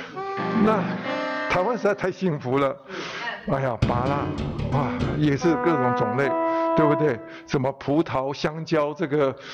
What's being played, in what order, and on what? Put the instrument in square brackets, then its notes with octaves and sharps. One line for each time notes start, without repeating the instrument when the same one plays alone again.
[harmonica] G4
[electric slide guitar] G2 B2 F3
[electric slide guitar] C4 [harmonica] D4 D#5
[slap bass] C2 A2 E3
F#2 D3 D#3
F#1 D2
D1
B3
F1 D2 C#3 F3
[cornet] B3
E4